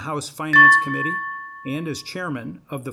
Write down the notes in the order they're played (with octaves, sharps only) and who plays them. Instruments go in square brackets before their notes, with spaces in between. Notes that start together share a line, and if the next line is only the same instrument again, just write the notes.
[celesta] C#6 A6